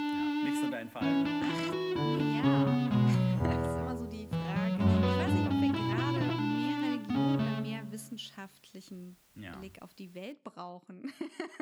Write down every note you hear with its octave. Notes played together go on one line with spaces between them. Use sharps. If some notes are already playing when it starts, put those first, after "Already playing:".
Already playing: D4
E3 C#4
D4
D4
E3 E4
F#4
D3 E4
D4
C#3 C#4
B3
B2 G#3
F#3
E2
E3
F#3
F#2 G#3
A3
G#3
B3
G#2 D4
C#4
B2 E4
E4
D4
E4
D4
B3
C#3 C#4
A3